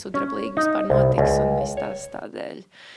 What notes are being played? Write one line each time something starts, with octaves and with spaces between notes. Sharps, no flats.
C#4
D#4
C2
C#2
C#5